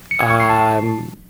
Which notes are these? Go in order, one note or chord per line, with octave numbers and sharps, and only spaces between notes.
C#7
G#6
C#6
C7
A5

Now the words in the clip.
um,